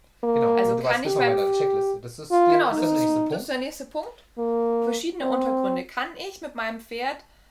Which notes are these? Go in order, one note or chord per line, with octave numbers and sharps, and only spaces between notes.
A#3
G4
F4
D#4
A#3
C4